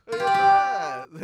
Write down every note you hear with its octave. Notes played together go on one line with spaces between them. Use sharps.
F4
G4
D5
G4